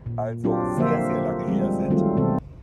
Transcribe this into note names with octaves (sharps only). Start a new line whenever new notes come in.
A#2
F#3 C4 D4 F4 G4
D3 F3 A#3 F#4 C5 E5
F3 G3 G#3 C4
D#3 F#3 G3 A3 C4 F4
B2 D#3 C4 A4